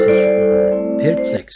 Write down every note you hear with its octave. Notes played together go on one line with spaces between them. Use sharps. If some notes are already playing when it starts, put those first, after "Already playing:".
Already playing: G3 E4 A4 C5
D5
D5
A3 C4 E4
C5